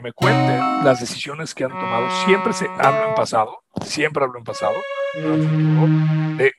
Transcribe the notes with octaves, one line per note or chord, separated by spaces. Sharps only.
C3 C4 D#4 F#4 C#5 F#5
F5 C#6 E6
F#3
A3
C#5
D#3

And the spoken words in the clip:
me cuenten las decisiones que han tomado. Siempre se hablo en pasado, siempre hablo en pasado, no en futuro, de